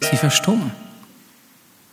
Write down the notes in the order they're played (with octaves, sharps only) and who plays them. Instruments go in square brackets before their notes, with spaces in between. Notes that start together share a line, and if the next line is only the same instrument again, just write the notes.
[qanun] A#4 D#5 E5 G5